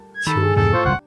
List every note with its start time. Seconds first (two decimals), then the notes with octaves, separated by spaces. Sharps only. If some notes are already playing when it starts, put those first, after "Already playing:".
0.14 G#6
0.27 D#3 A4 B5
0.43 G#4
0.56 E2 B2 D#3 A4
0.73 A2 F4 C5 C#6
0.85 F#1 C2 G3 F#5